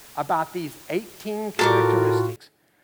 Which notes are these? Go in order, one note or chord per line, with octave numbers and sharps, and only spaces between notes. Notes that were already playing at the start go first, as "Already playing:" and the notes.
A2 F4 F#4 A4 A#4 D6